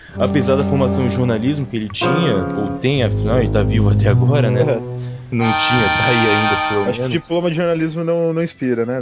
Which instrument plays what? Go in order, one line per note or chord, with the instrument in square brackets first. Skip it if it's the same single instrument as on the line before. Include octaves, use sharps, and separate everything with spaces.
[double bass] F#2 G3
[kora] C#3 F3 B3 F4
[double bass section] G#1
B2
[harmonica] D#3 G5 A5